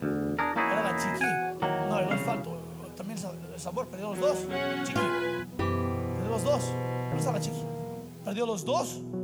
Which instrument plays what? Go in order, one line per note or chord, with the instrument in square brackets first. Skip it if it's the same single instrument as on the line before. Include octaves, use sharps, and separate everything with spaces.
[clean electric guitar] D2
D4 G#4 A#4
A#3 C#4 D#4 E4 F#4 G#4
F#5 G#5
D#3 F#3 A#3
C2 C#3 F5
[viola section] F#3
C#4 F#4 F#5
[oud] F4 [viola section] B4 G#5
[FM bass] F#2 [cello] B2 [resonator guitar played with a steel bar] E3 G4 [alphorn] C5
[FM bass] D#3 [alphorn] A#3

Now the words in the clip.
¿Era la chiqui? No, el olfato. También el sabor, perdió los dos. Chiqui. Perdió los dos. ¿Dónde está la chiqui? Perdió los dos